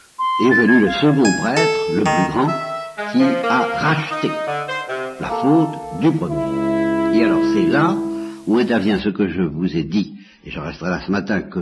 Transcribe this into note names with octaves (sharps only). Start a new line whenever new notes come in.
C6
A6
G#6
F5
G#5
A4
D#3
E5
G#3
F3
A#3
A#3
D#4
D#4
D3
C5
C3
A#3 A4
C#2 E4